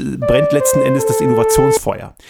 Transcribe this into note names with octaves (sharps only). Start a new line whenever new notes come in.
D5
C5
A4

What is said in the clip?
brennt letzten Endes das Innovationsfeuer.